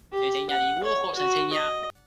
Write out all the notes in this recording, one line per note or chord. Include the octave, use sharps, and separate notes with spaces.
G4
F#5
C#5
F#4
D#5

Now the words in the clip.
se enseña dibujo, se enseña